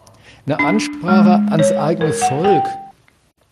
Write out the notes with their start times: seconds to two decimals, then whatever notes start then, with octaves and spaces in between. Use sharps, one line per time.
0.59 D4
1.08 G#3
1.59 C#5
2.01 A#4
2.21 F#5
2.44 G5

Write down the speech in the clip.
Eine Ansprache ans eigene Volk